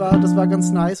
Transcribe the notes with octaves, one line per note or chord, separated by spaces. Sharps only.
F3 C#4 D4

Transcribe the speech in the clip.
war, das war ganz nice.